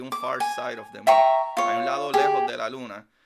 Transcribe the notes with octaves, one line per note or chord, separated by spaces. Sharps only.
D6
G#5
E5 G5 A#5 C#6
F4 C#5
G4 G#4